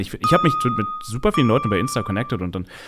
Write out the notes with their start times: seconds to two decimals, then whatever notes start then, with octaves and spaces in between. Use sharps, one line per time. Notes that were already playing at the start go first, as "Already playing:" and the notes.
0.24 D#6
1.34 D6